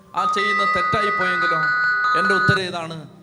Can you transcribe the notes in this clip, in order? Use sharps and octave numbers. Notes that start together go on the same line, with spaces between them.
D#6
B6
D#6
F#6
B6
F#6
D#6
F#6
F#6
D#6
F#6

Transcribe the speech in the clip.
ആ ചെയ്യുന്ന തെറ്റായി പോയെങ്കിലോ? എന്റെ ഉത്തരം ഇതാണ്.